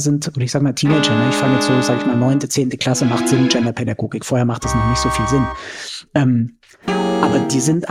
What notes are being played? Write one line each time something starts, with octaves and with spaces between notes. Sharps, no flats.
G#3 D4
B3 E4 F4 G#5
C2 D#4 G4 C#6
F#3 A#3 E4 G4 G#4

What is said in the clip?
sind, und ich sage mal Teenager, ne? ich fange jetzt so, sage ich mal, neunte, zehnte Klasse macht Sinn, Genderpädagogik. Vorher macht es noch nicht so viel Sinn. Ähm, aber die sind